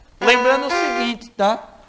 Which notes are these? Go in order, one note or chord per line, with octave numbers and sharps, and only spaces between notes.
B3
F4 G4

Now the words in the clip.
Lembrando o seguinte, tá?